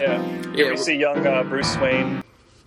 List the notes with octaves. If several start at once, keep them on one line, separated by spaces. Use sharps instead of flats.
F3 G3 B3 C4 D#4 F4
F4 D#5
D3 E3 G3 E4 A#4 B4
A1 D#2 F3 B5 D6 D7
C3 D#3 F#3 G3 C#4